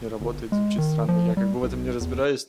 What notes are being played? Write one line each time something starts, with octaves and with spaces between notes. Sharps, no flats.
G1
G#3
D#3
F3
G3
B1
E2